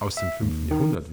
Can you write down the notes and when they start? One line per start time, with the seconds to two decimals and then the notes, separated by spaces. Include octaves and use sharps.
0.17 E5
0.41 D#2
0.71 D#3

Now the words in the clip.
aus dem 5. Jahrhundert,